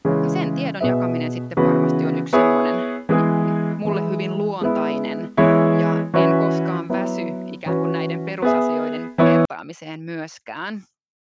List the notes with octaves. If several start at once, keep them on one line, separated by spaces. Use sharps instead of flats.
C#3 E3 G#3 C#4
B2 B3 G#4 B4 E5
C#3 E3 B3 F#4 B4
B3 E4 G#4 C#5
E3 G#3 B3 G#4
E3 G#3 E4
G#3 B3 E4
E3 G#3 B3 E4 C#5
E3 C#4 F#4 B4 E5
F#3 B3 E4
E3 C#4 F#4 B4
B3 G#4 E5
E3 B3 E4 C#5